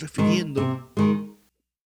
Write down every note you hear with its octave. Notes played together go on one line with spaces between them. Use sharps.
D#3 G#3
C3
D#3 G#3